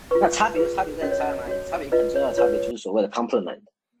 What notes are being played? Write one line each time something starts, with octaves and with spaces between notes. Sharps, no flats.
F4 B4 C#6
F4 G#4 B4
C#4 F#4 A#4 C#5 D#5
C#5
D#5
F#4 C#5
F4 B4 D#5
C#5
F4 B4 C#5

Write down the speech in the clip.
那差别的差别在差在哪里？差别一个很重要的差别就是所谓的 complement。